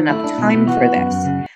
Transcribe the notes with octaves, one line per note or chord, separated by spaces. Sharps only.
A3 E4
D4
B2
B2
E3 F#4
B3
F#2
F#2
C#3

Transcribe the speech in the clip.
enough time for this.